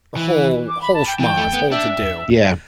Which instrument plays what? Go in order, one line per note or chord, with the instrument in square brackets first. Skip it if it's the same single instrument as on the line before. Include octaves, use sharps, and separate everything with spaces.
[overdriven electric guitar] E3
[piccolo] D6
B5
A5
G5
[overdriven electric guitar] E3 [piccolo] G5
[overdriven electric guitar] A3
B3
[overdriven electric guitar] D4 [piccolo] E5